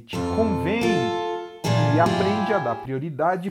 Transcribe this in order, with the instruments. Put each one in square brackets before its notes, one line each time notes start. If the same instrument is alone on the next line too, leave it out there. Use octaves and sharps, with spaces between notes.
[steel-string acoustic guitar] F2 F4 A4
F4 A4
A#2 C#3 E3 F4 G#4 A5
E4 F4 G4 G#4